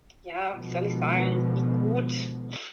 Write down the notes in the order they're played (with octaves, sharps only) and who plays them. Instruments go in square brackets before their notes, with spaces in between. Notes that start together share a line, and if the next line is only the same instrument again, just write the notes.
[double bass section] B2 D3 D#3 F3 G#3 B3